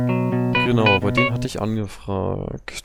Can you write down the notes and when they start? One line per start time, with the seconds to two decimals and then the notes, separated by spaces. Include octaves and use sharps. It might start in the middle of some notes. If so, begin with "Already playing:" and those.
Already playing: B2
0.09 F#3
0.32 B2
0.55 B2 B4
0.79 B2
0.86 B4
1.02 B2
1.18 C#5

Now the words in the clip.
Genau, bei denen hatte ich angefragt.